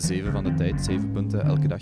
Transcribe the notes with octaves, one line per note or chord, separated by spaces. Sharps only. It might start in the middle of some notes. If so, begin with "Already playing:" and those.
E3 F#3
A1 C#3
F2 D#3 C4
F#1 F2
G#2 G#3 C#4
D3 C4